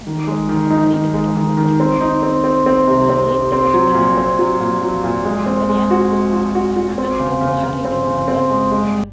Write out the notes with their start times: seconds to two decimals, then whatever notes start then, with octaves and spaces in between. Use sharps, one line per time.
0.07 D#3
0.27 G#3
0.49 D#3
0.70 D#4
0.93 D#3
1.14 G#3
1.35 D#3
1.57 D#3
1.80 C4
2.01 D#4
2.23 C4
2.44 C4
2.66 C4
2.87 C3
3.09 C4
3.31 C3
3.52 C4
3.74 F#3
3.95 A#2
4.17 C4
4.39 F#3
4.61 A#2
4.82 F#3
5.04 A#2
5.25 G#3
5.46 C4
5.69 G#3
5.91 F#4
6.12 G#3
6.33 F#4
6.55 F#4
6.76 F#4
6.98 C4
7.19 C#3
7.41 C#3
7.63 C#3
7.85 C4
8.07 C#3
8.28 C4
8.50 G#3
8.71 G#3